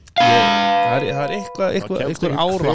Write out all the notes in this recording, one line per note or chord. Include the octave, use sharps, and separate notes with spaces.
B4 F5